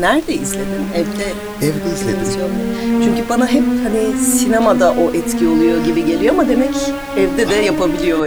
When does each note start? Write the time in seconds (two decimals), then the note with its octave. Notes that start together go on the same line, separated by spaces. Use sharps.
0.25 G3
0.69 G#3
1.56 G3
2.43 A#3
3.30 B3
3.74 C4
4.17 B3
5.04 A#3
5.92 D4
6.35 C#4
7.23 D#4
7.67 D4